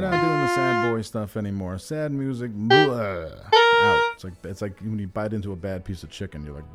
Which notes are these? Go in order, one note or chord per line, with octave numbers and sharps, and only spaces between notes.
F4
G4
A4
A#4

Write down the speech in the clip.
We're not doing the sad boy stuff anymore. Sad music, blah, out. It's like it's like when you bite into a bad piece of chicken, you're like,